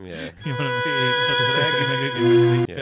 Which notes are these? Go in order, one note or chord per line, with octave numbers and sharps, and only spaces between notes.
B4 G#6
B2 F4